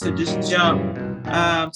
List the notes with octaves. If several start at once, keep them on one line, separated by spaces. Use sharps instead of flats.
A1 F#2 A#4
A#2 D#3 F#3 G3 A#3
F#2 A#2 C#3 E3 G3
C2 B2
A#1 F2 D#3 F#5 A5
F5